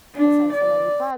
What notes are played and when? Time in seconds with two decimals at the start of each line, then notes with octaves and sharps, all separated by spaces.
0.15 D4
0.54 D5